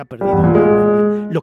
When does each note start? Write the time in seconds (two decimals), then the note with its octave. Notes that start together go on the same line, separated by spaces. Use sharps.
0.21 G3
0.32 E2
0.44 A#2
0.55 G#3